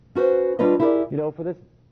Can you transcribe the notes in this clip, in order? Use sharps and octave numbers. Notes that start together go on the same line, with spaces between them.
C#4 F#4 B4 C5
G3 D4 F4 B4 C#5 D#5
E4 G4 G#4 A#4 C5 D5